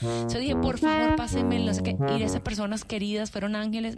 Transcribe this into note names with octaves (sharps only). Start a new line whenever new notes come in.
A#2
E2
D#4
F#2
C#3
F#2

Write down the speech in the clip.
Entonces dije, por favor, pásenme, no sé qué, y de esas personas queridas fueron ángeles,